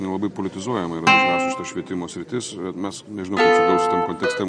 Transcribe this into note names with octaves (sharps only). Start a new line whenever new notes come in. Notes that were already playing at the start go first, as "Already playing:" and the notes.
C4
B3 F4 A4
B4 D#5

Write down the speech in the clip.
nelabai politizuojama yra dažniausiai šita švietimo sritis. Mes nežinau, kaip čia gausi tam kontekste